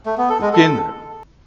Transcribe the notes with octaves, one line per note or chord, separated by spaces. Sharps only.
A3
B3
A4
G#3
A4